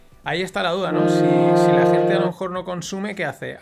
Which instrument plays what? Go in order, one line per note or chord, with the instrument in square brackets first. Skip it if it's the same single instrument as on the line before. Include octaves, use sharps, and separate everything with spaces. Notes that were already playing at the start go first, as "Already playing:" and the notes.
[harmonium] D#3 F3